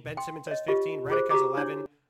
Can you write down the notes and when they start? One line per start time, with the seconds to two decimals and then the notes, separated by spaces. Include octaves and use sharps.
0.17 G5 C6
0.47 C#5 D#5
0.68 F4 G4 D#5
1.10 F4 G#4 C5
1.30 F#4 G4 A#5 D6
1.57 D4 E4 C#5